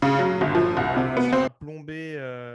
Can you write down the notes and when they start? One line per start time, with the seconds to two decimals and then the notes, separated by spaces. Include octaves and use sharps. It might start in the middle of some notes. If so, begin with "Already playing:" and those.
0.02 C#3
0.19 F#3
0.41 G1
0.55 F3
0.77 C2
0.97 C3
1.17 B3
1.33 C4